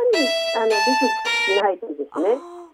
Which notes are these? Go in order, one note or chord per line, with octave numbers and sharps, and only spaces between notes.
E5
A5
A#4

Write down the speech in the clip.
端にあのビクビクしないでですね。